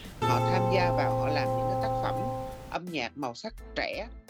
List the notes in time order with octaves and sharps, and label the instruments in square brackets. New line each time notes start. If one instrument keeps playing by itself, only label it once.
[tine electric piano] A#2 G#4 [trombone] C4 [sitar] A4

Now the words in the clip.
Họ tham gia vào, họ làm những cái tác phẩm âm nhạc màu sắc trẻ